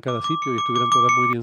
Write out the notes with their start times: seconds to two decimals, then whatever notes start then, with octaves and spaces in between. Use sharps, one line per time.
0.08 D6
0.24 D6
0.42 C#7
0.58 D6
0.76 D6
0.92 D6
1.09 C#7